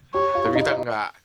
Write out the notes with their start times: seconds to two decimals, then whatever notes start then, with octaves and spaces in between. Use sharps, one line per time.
0.14 G4 C#5
0.35 F4
0.45 E4
0.55 D#4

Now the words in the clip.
Tapi kita nggak.